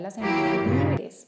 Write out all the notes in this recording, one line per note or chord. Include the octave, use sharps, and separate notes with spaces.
F#3 A#3 E4 G4
G2 A#2 C#3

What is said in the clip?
la semana libres,